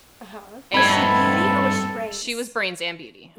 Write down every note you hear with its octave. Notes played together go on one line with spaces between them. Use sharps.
G2 A3 B3 C4 D#4 A4 B5 G#6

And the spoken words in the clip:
Uh huh. Was she beauty or was she brains? She was brains and beauty.